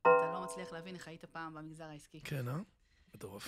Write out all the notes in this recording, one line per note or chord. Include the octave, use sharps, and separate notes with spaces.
C#4 G#4 B4 E5 A#5 C6